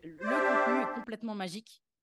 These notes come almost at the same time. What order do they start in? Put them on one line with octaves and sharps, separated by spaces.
C5 D5 E5 G4 D4